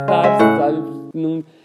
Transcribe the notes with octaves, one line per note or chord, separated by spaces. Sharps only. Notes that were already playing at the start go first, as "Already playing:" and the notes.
Already playing: C#3
G#3
G#3 E5
A2 F#5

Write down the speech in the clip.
estar, sabe? Não,